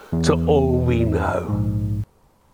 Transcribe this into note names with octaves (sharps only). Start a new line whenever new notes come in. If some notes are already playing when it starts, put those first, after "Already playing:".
E2
A#1 G#2